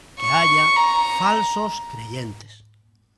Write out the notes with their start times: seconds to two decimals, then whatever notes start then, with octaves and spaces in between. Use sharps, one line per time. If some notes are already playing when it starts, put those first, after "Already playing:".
0.21 C#6
0.76 A#5